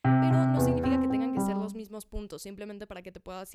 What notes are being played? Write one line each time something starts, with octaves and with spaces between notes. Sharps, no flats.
C3
C3
E2
C4
C4
G3